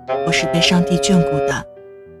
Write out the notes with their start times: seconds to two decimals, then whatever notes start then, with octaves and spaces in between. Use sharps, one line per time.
0.09 C3
0.12 C#3
0.38 C3
0.65 C#3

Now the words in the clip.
我是被上帝眷顾的。